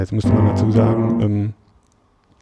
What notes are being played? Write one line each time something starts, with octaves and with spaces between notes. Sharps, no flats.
G2 B3
A2 A#3